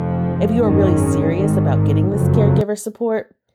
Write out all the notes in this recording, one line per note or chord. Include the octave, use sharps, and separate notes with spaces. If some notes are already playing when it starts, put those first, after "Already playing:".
Already playing: F1 F2 F3
G#1 F#2 D#3 G#3 C#4
G#1 G#2 D#3
F#1 F2 C#3 F#3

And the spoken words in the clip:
If you are really serious about getting this caregiver support,